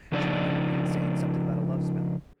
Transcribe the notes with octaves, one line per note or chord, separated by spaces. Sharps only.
C#3 F3 D4 D#4 D5